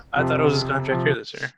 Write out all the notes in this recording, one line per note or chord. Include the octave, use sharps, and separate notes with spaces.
F2 C3 F3
C3 F3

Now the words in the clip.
I thought it was his contract here this year.